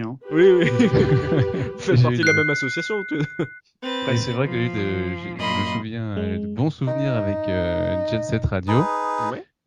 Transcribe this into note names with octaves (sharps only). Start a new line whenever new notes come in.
G4 B4
F#6 C7
C4 B4 A6
F3
F#2 A#2 A#3 D#5 B5 C6
G#3
D#4
D#4 G#4 B4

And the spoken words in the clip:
Hein. Oui, oui. Faites partie de la même association. tu- Et c'est vrai que j'ai eu de, je me souviens, j'ai de bons souvenirs avec euh, Jet Set Radio, Ouais.